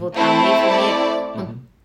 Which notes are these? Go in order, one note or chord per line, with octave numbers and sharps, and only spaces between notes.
A3 C4 E4 A4 C5
D5